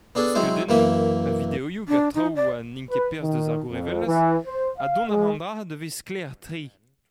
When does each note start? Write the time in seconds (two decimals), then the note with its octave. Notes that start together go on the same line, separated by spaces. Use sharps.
0.15 B3 D4 G#4 A4
0.35 F#3 G#3 C4 E4 C5
0.69 F#2 E3 A#3 E4 E5
1.88 D4
2.15 D#4
2.36 D5
2.90 B4
3.22 D#3
3.70 F2
4.05 E3
4.45 C5
4.77 F5
5.08 G#3